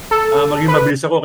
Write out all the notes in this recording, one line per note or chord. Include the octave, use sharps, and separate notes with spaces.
A4
B4